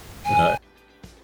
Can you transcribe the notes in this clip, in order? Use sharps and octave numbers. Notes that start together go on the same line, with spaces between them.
G#5